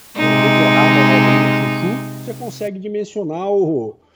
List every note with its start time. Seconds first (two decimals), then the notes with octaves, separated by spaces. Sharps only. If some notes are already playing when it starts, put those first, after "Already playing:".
0.16 C3 G#3 D#4